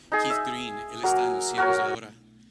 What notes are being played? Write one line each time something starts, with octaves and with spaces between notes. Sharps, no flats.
D#4 G#4
E5
F#3 A#3 A#4
F#4 A#4 C#5